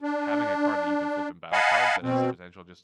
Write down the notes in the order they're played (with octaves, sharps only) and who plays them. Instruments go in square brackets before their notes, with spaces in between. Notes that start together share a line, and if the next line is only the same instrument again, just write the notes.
[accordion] D4
D#5 F5 F#5 G#5 A5 B5
B2 C4